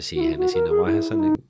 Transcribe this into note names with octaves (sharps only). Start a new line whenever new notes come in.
F#4
E4
F#4
A#4
G#4
E4
E4
D#4